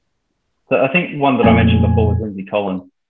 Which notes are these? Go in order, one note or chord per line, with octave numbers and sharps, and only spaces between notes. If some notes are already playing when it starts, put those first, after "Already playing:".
F2 A#2 A3 G#5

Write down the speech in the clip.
So I think one that I mentioned before was Lindsay Collins.